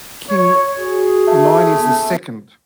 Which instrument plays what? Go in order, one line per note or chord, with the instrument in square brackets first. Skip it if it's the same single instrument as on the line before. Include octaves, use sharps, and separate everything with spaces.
[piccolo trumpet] C#5
[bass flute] F#4 [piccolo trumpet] G#4
[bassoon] A3
[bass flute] B3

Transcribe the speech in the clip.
King Eumenes II